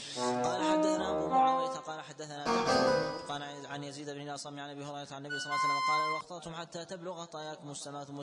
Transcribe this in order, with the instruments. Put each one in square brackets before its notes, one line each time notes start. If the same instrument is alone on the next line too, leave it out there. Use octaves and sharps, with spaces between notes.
[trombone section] B2
D#4
D#2
C4
[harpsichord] D#3 F#3 A#3 C#4
A3 B3 C4 D4 G4 G#4
B4
[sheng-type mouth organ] F#6
C6